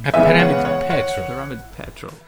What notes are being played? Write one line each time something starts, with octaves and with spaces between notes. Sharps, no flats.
C#3 E3 G#3 B3 E5 G#5
C#5 F#5
C#5 F#5
C#5 F#5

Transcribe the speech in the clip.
A Pyramid Petrol. Pyramid Petrol.